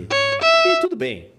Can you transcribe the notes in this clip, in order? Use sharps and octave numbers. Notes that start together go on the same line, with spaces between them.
C#5
E5